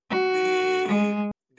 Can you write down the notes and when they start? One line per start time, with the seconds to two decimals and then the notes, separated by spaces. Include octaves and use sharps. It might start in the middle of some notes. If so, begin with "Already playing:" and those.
0.10 F#4
0.88 G#3